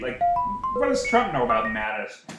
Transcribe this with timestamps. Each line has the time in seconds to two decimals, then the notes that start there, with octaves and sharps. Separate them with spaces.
0.21 F5
0.36 B5
0.64 C6
0.76 B4
1.05 C#7
1.20 G5
1.50 D6
1.65 A#6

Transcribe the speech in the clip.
Like, what does Trump know about Mattis?